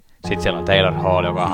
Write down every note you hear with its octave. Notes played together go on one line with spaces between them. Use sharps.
F2 G#5
G#4
F2 F4
G#4
D#3 A#4
G#5
F2
A#5
G#3 G#5